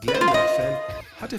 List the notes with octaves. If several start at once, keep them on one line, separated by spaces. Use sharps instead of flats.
B4
C5
F4
F5
D#5